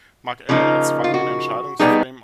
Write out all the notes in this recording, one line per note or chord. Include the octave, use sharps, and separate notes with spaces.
C#3 F3 A#3 D#4
F4
F#4
B2 G3 B3 D#4 G#4